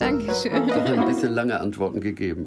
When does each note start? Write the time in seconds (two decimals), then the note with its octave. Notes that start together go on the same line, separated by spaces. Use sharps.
0.01 A1 G2 A#4 E6
0.28 F#3 B4
0.52 E3 A#3 C#4 A4
0.69 B4 D#5 F5
0.97 A#3 B3 E4 F#4